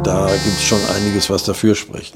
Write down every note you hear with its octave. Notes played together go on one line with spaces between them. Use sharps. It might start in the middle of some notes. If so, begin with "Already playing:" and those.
Already playing: D2 D3 F3
C4